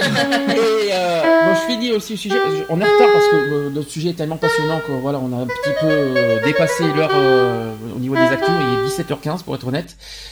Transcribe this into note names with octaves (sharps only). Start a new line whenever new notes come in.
C#4
E4
G4
G#4
A#4
B4
C#5
D#5
C#5
C#5
C#5
A#4
C#5
B4
G4
G4
G4
E4
G4